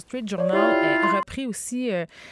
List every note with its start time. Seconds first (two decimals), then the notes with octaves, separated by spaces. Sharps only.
0.38 C#5 D5
0.53 E4 F4 G4 G5
1.03 C6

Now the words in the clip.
Street Journal, repris aussi